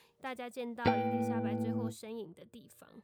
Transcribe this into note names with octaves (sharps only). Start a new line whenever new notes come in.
A2 A#3 B4 G5